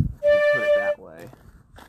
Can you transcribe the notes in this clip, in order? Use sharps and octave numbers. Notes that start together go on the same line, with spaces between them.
D5